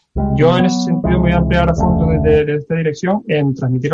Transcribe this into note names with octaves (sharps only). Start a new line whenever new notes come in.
C#2 G3 G#3
C3 B3
F#3 B3
C#2 C3 E3 G#3
F1 D2 C#3 A3